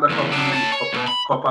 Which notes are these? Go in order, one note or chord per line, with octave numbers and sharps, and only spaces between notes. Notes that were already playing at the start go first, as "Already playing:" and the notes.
E2 A2
F#3 D4
C#5 A5
C#5
C2 B2
B5